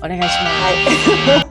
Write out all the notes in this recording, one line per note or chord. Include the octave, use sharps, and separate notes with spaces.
F5 G5
D#2 G4
E3